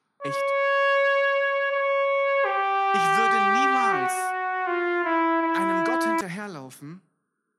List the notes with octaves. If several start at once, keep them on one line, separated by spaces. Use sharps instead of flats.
C#5
C#5
G4
F#4
F4
E4
E4